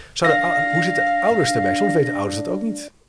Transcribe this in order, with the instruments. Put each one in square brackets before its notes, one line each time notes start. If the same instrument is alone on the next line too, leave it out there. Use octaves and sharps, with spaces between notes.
[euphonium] D4 [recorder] F5 [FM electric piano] A#6
[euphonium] D4